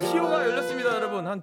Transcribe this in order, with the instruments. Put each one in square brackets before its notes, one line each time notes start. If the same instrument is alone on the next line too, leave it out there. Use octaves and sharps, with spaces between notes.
[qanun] F3 G3 A#3
[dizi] B4
[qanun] C5
B3 F5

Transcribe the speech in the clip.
티오가 열렸습니다, 여러분. 한